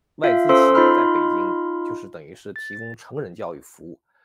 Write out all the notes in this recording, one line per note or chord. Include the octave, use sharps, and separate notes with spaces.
F4 E5 F5
C#4 A4 C5 C6 E6
D#4 F4 D#5 B5 C6 F6
A6